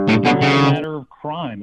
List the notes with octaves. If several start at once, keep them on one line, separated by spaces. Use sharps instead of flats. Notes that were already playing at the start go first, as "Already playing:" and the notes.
Already playing: G2
A2
B2 D3 F#3 B3
C#3